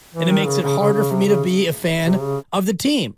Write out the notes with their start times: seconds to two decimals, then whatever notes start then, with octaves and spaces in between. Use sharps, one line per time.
0.14 E3
0.31 D#3
0.46 C#3
0.62 C#3
0.79 C#3
0.93 C#3
1.10 C3
1.25 C#3
2.04 C3
2.21 C#3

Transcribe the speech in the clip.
and it makes it harder for me to be a fan of the team.